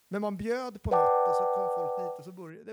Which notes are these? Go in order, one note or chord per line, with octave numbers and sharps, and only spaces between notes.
B4 D5 F#5 G5 A5 D6